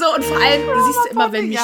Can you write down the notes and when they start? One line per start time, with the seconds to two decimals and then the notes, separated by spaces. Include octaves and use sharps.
0.19 D#2 D#3 A#4